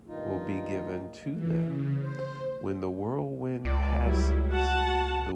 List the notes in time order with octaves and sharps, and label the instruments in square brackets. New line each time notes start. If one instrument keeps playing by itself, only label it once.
[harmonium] G2 D#3 D#4 F4
[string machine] E3
C#3
C5
[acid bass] C#2 [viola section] D5
[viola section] F#3 G3 E4
F#4 F#5 A5